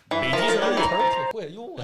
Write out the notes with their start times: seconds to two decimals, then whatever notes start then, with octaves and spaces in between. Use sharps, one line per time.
0.11 E3 E5
0.33 F3 A#4
0.48 F3
0.55 C#5
0.62 G3
0.77 E3 A#5
0.99 F3 C5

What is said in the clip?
北极旋律词，儿挺会用啊！